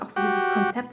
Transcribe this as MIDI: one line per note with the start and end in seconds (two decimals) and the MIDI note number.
0.16 0.70 66
0.16 0.70 67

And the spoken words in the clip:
auch so dieses Konzept